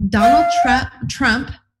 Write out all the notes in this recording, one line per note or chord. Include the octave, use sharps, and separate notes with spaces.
F5
G5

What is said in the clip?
Donald Trump, Trump